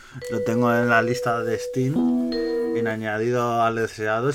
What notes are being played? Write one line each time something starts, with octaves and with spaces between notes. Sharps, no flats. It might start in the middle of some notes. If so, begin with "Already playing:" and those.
B4
B3 E4
A#4